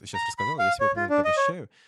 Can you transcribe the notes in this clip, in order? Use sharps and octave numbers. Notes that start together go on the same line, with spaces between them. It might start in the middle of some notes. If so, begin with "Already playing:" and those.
A#5
B5
F5
C#5
F4
D4
D#5
C#5